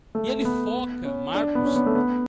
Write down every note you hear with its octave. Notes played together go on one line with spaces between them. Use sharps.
A3
B3
C#4
D4
B3
C#4
B3
A3
B3